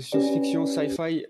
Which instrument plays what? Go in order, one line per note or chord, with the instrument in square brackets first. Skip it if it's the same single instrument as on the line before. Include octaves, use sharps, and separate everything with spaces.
[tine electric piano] C#4 G4 B4 D5